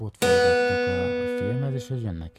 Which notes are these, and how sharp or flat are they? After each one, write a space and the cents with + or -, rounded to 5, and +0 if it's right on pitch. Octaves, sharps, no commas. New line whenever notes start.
B3 -10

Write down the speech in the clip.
ott forgattok a, a filmhez, és hogy jönnek